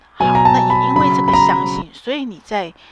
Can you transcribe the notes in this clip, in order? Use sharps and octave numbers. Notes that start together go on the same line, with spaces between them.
B2 F#3 G#5
A#5
A5
B5
C#3 F#3 B5
B5
A#5